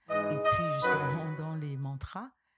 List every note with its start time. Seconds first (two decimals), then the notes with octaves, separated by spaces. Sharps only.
0.08 G#2 E3 G#3 D#5
0.44 D#5
0.81 F#2 D#3 F#3 B4